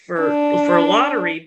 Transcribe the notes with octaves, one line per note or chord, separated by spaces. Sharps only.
D4